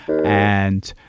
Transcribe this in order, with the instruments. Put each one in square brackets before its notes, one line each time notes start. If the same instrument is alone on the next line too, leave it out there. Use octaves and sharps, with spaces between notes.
[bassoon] D#2